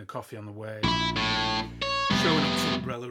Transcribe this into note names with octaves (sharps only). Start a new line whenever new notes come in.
A#1 E4 B5
A2
C#5
F1 C3 G3 B3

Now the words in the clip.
a coffee on the way, showing up to umbrella